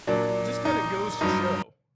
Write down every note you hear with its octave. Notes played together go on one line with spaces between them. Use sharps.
A#2 F#3 D4
D#4
G2 F#3 D#4